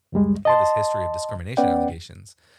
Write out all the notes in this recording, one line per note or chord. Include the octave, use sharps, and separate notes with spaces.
C#2 F#2 G3 G#3
D#5 A5 C6
B3 C#4 B4 D5 F#5 G5